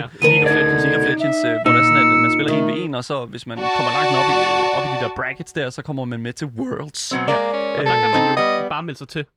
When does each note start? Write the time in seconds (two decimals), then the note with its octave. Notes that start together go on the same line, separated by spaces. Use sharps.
0.22 D2 D3 A#4 D#7
0.46 D#4 D5 G#6
1.20 E5
1.66 A#2 D#4 E6 C#7
2.48 D#3 A3
3.58 F#4 D5 A5
7.11 B2 F#3 C4
7.28 G#3 A#3 A#4 D5
7.53 C#4
7.86 A4
8.13 C4 D#4 C5
8.37 G3 B3 D#5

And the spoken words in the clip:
ja, League of Øh, Legends. League of en- Legends, øh, hvor der er sådan, at man spiller 1v1, og så hvis man kommer langt op i, øh, op i de der brackets der, så kommer man med til Worlds. Ja, og der Øh. kan man jo bare melde sig til.